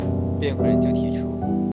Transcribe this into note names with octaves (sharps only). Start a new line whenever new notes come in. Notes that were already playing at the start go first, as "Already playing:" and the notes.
Already playing: F#1 E2 B2 G3 B3
E1 E2 B2 G3 B3 E5
G1 G2 E3 G3 B3 F#5